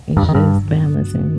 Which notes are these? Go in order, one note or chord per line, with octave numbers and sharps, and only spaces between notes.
G2
F2
D#3
G2